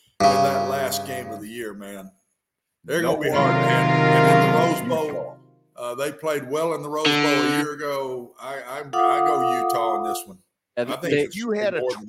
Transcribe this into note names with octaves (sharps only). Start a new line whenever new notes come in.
G2 C#3
C3 D#3 F#3 F4 A#4 F5
D3
F4 A4 F5 F#5 D6 D#6